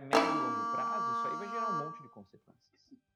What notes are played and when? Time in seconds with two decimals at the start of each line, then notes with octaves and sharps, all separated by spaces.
0.13 A#3 C#4 D#4 E4